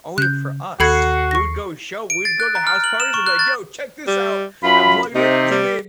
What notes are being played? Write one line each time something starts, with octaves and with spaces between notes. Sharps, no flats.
C#3 F#6 G6
D#2 F#4 A4 B5 G#6 C7 C#7
C#6 A#6
D7
A6
F#6
A#5
F6
F#7
E7
C#6
F#6
A6
G3
F#2 F4 B5
C3 D#4
G3